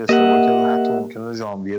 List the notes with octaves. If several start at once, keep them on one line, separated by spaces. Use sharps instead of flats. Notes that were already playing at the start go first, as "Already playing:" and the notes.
A#3 G4 A#4 D#5 E5 F#5